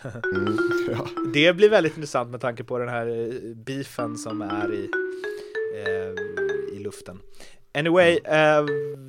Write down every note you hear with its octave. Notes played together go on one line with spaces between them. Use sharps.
F#4
F4
E4
F4
F4
E4
D4
D#4
E4
F4
F#4
G#4
A4
A4
G#4
G4
G#4
A4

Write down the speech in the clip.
Mm, ja. Det blir väldigt intressant med tanke på den här eh, beefen som är i, eh, i luften. Anyway, eh,